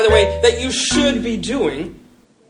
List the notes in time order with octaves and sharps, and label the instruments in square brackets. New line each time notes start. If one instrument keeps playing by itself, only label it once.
[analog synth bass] D#2 [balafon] B4 D5 A#5
[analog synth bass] F#1 [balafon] B3 F4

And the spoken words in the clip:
the way, that you should be doing,